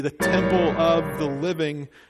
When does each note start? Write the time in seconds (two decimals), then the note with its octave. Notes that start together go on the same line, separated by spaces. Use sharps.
0.20 B1 A2 G3 A#4 C#5 A6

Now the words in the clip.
the temple of the living